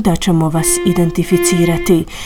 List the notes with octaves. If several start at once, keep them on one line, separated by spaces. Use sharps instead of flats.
F4
F4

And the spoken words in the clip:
da ćemo vas identificirati